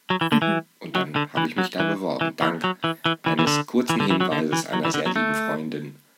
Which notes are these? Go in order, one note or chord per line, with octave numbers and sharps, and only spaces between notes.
F#3
E3
D3
E3
F#3
D3
E3
F#3
E3
E3
E3
F#3
E3
E3
E3
E3
D3
E3
D3
E3
F#3
D3
E3
F#3
E3
D3
F#3
A3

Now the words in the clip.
Und dann habe ich mich da beworben, dank eines kurzen Hinweises einer sehr lieben Freundin